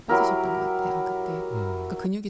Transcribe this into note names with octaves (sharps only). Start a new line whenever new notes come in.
F#3 E4 G4 A#4